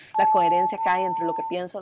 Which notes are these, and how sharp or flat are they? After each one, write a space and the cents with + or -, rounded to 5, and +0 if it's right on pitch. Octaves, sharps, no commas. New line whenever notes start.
A5 -25
A5 +30